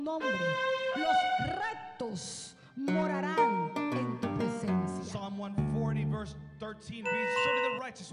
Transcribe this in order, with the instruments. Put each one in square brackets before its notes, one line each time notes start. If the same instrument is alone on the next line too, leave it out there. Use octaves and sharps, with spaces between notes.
[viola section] C5
F#5
[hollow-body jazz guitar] F#3
A#4
D4
B2
G2
A#3
F#2
D2
[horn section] B4 A#5 [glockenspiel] E7
[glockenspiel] C6 E7 F7